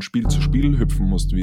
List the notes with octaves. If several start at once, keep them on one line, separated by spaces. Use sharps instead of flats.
F1 D3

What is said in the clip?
Spiel zu Spiel hüpfen musst, wie